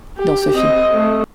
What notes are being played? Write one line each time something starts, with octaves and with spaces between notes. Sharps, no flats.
G4
C4 D#5
A3